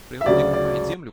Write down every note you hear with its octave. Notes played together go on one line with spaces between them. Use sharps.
E5
D2 C#3 F#3 D5
D5